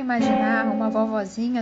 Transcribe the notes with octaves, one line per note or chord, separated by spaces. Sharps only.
A3 C4 C#4 C#5 G5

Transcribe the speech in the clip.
imaginar uma vovozinha